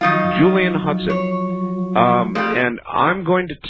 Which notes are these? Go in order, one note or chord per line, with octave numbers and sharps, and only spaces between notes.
D#3 F3 F#3 D#4 F4
C#5
F2 G3 A3 G#4 F5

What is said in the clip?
Julian Hudson. Um, and I'm going to